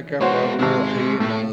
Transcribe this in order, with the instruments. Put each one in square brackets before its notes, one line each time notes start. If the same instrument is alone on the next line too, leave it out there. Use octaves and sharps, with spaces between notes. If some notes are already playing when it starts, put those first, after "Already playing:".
[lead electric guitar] G#3 B3 [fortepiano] F#4 C5 C#5
[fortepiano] G#1 C3 [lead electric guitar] G#3
[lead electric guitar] A2 [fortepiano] A3